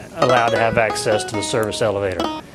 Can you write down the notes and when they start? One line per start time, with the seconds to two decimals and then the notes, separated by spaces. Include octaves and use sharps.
0.22 D#5
0.29 E5
0.37 D#5
0.48 C#5
0.56 B4
0.90 G#4
1.12 F#4
1.34 D#4
2.20 E4
2.24 D#4